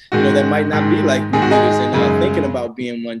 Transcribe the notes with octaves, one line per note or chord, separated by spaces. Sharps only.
G#2 D#3 G#3 F#4
G#2 D#3 G#3
G#2 D#3 G#3 G#4
F#4
D#4 G#4
F#2 C#3 G#3